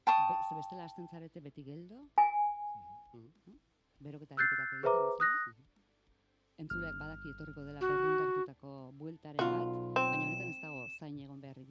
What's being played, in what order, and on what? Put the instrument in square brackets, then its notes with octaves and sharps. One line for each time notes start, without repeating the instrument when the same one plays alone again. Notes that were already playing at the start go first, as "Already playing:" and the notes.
[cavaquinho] G5 A5 C#6 D#6
[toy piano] G#5
[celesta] E6 F#6 G6 A6 C7
G#4 B4 C5 E5 A#5 D6
D#6 F#6 A#6
[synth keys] G1 F6
[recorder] F#4
[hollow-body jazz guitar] B1 F4 [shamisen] F#4
[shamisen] C4 [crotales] E7